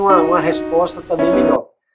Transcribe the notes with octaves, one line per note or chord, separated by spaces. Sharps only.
D#4 F#4
C#4 E4
B3 D#4